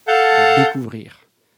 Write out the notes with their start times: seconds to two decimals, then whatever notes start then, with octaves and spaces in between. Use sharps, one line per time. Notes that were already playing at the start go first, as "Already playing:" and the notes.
0.08 A4 F5 F#5 A5 G6